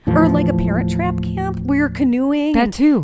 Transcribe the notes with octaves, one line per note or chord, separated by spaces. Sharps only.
D#2 A2 E3 F3